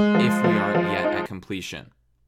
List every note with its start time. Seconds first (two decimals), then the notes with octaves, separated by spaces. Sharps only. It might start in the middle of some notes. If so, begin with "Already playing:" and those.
Already playing: G#3
0.15 F3
0.44 F3
0.75 F3
1.04 D#4